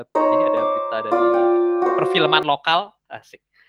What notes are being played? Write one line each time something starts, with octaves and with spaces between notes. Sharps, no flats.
D#4 C5 C#5 A#5
D6
F4 D5
G5
F#4 C5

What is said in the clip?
ini ada berita dari perfilman lokal asik.